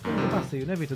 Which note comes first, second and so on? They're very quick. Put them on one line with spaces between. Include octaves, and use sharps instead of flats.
F#2 D#3 G3 C3 F3